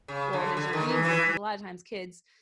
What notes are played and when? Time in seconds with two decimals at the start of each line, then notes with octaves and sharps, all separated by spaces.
0.08 C#3
0.33 D3
0.57 D3
0.73 D#3
0.89 E3
1.05 E3